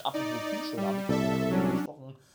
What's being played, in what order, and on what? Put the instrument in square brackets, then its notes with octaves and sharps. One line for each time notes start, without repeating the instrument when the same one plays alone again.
[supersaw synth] D#4 D5
G3
[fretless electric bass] C2 [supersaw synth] A4 E5
[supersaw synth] F#3 C#4 D4